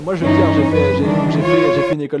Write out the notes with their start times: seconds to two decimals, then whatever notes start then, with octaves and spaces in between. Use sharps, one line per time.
0.21 G2 E3 C#4 D#4
0.69 F#2 B4
1.04 D#3 E3 G3 D4
1.40 F4 C#5